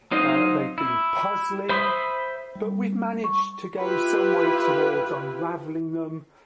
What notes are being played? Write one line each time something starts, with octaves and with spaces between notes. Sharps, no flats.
F#3 D#4 C5 D#5 F5
E4
C5 E5 B5 C6 D#6
G3
C#6
E4 F4 G4 B4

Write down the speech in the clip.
uh, they've been puzzling, but we've managed to go some way towards unravelling them